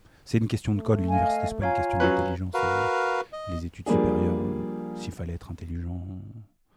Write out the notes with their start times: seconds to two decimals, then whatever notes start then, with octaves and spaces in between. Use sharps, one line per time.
0.76 A3
1.09 D#5 F5 G#5
1.62 F4 C#5 F5 G#5 A#5
2.00 F#3 C#4 B4
2.54 F#4 A#4 B4 F5
3.33 D#5
3.86 F3 G3 A#3 D4 G#4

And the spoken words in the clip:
c'est une question de code. L'université, c'est pas une question d'intelligence. Hein. Les études supérieures, s'il fallait être intelligent,